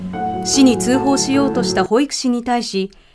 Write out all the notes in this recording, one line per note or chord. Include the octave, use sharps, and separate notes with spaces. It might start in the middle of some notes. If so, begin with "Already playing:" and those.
Already playing: F#2
A2 F#5
F#3
A2 G#5
F#3
A2 A5
F#3
A2
F#3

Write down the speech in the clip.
市に通報しようとした保育士に対し、